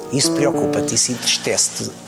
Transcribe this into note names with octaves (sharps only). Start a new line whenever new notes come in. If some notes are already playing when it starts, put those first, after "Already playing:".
E3
D3